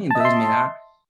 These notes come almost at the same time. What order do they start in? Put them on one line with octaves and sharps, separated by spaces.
A5 D#5 E5 C6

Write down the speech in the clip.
Y entonces me da,